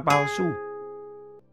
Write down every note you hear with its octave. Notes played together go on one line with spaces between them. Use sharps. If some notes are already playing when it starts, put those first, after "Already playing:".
G#4